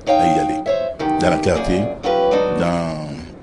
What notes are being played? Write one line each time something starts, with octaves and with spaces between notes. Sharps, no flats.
D#4 C#5 F5 G5
C5 C#5 E5
E2 D#3 G4
F#2 A#2 G#4 D5
F#3 C#4 F4 G4 B4
F#3 G#3 D4 D#4 F#4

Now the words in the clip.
à y aller, dans la clarté, dans